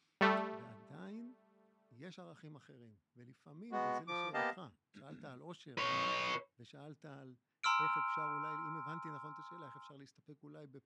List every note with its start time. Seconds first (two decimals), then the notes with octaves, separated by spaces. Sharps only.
0.21 G3 A3
3.72 G#3 B3 F#4
4.08 F3 D6
4.34 A#3 B3 G4 D#5 F5 A5
5.78 B4 C#5
7.64 G#5 A#5 C6 E6 F6 D7